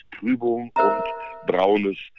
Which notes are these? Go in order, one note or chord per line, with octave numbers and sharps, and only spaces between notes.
A#4 C5 E5 A#5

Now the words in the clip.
Trübung und braunes